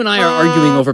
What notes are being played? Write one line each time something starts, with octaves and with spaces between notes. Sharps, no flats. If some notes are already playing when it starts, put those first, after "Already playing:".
B3